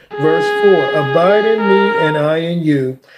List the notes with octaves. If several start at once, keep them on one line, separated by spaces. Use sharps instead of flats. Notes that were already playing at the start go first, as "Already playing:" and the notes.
G#4
G#4
A#4